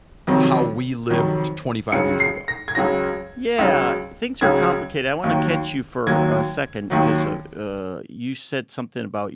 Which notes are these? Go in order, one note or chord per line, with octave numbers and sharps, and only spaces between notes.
F2 C3 D#3 F#3
F2 C3 D#3 F#3
C#2 C#3 F#3 C#7
C7
A#6
G#6
C#2 C#3 F#3 A#6
C#2 C#3 F#3
C#2 C#3 F#3 G#6
D#2 D#3 F#3
D#2 D#3 F#3 G#6
D#2 D#3 F#3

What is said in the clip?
how we lived 25 years ago? Yeah, things are complicated. I want to catch you for a second because uh, uh, you said something about